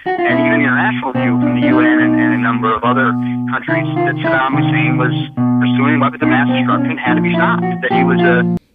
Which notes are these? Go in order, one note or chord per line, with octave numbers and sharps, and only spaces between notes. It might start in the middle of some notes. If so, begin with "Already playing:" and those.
F#4
F4
B2 E4
B2 C4
D4
D4
D#4
B2
B2
C3 D#3 E4
F4
E4
C3 D#3
B2
B2 D#4
C4
D4
C#4
A#2 F3 D#4
E4
F#4
A#2 F3 G4
F4